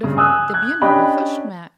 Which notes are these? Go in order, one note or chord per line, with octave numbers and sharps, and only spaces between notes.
G2 C#3
G#5 D#6 E6 F#6
F#6 G#6
C#4 D4 G4 D#5 B5